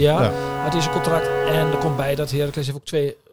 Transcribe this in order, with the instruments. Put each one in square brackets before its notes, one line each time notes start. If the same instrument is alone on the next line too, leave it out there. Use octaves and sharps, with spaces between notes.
[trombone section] C#3 B3